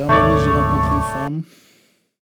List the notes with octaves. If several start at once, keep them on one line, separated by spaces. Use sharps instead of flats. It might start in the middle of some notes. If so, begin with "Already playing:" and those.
D2 G#2 C3 A3 C#5 D5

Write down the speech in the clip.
À un moment donné, j'ai rencontré une femme.